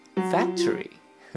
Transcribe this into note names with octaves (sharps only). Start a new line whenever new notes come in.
F#3
F4
F4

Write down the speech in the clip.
factory.